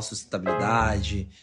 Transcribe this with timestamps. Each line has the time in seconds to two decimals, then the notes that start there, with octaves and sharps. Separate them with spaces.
0.46 G#4 C5 E5
0.59 B2 C7
0.80 D2 G2